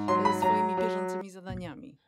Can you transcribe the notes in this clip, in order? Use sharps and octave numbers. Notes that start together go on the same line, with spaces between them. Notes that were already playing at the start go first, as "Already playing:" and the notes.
Already playing: G#2
F#3 C6
B5
F#3 A#5
F#3